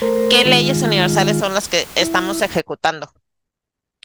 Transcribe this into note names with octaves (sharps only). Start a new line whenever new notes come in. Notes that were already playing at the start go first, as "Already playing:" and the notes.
A3 A#4 C5
D#3 G#3 F4
E4